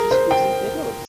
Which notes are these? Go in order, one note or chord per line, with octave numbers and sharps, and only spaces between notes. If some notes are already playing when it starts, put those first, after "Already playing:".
Already playing: G#4 A#4
C5
G5